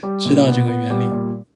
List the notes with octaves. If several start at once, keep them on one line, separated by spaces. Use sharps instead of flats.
G3
A#2
B3
B3
G3
A#2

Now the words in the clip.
知道这个原理。